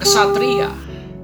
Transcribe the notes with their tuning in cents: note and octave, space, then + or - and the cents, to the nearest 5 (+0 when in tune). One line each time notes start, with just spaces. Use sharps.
G4 +35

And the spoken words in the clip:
kesatria,